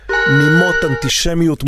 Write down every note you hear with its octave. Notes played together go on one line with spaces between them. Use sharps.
G4 A#4 G#5 F#6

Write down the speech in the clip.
נימות אנטישמיות כן.